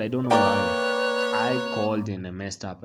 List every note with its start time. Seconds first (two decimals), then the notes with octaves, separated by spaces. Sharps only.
0.31 A#3 B4 C#5 D5 G5 D6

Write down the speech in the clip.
I don't know why. I called and I messed up.